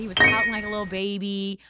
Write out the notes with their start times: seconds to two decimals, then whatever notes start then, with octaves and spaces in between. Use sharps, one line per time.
0.17 G7
0.20 A#6
0.24 C#7
0.28 D#7